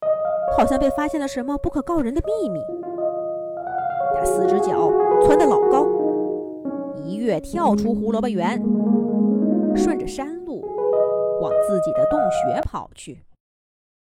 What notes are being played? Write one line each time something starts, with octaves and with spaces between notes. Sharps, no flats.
D#5
F5
C#5
D#5
F4
F4
D#5
F5
F#5
F5
F5
C#5
G#4
F#4
F4
F#4
G#4
F4
F#4
G#4
B4
A#4
G#4
A#4
F#4
F4
D#4
C#4
G#3
A#3
G#3
A#3
G#3
A#3
G#3
G#3
B3
C#4
D#4
F4
D#4
F#4
G#4
B4
D#5
D#5
D#5
F#5
F5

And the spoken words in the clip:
好像被发现了什么不可告人的秘密。他四只脚窜得老高，一跃跳出胡萝卜园，顺着山路往自己的洞穴跑去。